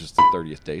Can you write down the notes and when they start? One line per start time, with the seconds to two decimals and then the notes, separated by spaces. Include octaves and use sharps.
0.18 B5